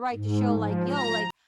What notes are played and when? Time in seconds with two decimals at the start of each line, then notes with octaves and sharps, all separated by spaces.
0.14 G#2
0.55 F3
0.92 A#5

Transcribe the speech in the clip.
right to show like, yo, like